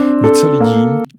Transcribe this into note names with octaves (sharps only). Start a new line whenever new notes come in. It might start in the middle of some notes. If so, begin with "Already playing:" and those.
Already playing: C4 D4
A4
A#3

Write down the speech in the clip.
více lidí.